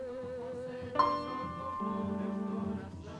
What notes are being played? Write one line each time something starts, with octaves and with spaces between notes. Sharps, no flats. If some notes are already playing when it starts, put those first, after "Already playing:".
D4 C6
G3 A3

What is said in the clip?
Você desocupou meu coração.